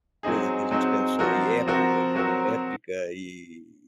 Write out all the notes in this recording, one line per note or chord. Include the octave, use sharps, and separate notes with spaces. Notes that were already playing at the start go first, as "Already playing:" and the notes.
F#3 C4 D#4 G#4
F#3 C4 D#4 G#4
F3 C4 F#4 A#4
F3 C4 F#4 A#4
F#3 C4 F#4 A#4